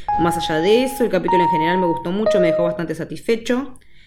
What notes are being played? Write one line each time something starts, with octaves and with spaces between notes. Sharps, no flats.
G#5
A#5
D#5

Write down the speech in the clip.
Más allá de eso, el capítulo en general me gustó mucho, me dejó bastante satisfecho.